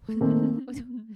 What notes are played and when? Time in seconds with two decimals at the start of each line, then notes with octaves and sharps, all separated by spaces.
0.09 A3
0.21 D#3 A3 A#3 C4